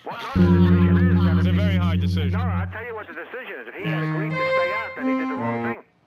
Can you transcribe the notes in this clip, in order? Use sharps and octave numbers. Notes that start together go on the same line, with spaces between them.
F#2 F3
D#3
C5
C4
A#2